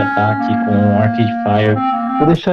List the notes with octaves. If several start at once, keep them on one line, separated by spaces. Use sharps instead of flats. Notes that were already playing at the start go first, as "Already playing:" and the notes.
Already playing: C#4
A#3
C4
A#3
C4